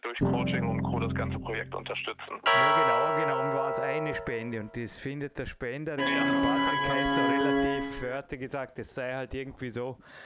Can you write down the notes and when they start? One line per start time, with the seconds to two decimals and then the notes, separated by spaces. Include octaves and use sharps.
0.21 F1 F2 C3 G3
2.46 A#4 C#5 E5 G5 B5 F6
5.98 E2 C3 C#4 B5 G#6
6.76 C#3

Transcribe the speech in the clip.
durch Coaching und Co. das ganze Projekt unterstützen. Ja, genauer genommen war es eine Spende und das findet der Spender, der ja. eben Patrick heißt, da relativ, er hatte gesagt, es sei halt irgendwie so,